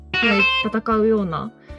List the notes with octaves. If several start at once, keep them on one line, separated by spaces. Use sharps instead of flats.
F#4
A#3
A4
C5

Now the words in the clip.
戦うような